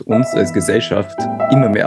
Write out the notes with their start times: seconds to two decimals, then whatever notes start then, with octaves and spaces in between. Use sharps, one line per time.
0.11 E5
0.33 E3 B3 E4
1.18 A2 G3 B3 G5
1.40 E5
1.52 E5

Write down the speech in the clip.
uns als Gesellschaft immer mehr